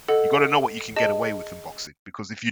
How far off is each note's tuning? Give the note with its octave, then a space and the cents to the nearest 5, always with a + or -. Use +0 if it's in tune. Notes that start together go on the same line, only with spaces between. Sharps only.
A4 +0 D#5 +0 F#5 +0
G#4 +0 D#5 +0 A5 +15